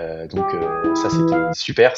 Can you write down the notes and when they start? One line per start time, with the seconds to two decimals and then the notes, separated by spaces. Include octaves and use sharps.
0.36 G4
0.62 G#4
0.84 E4
1.12 E3
1.32 F5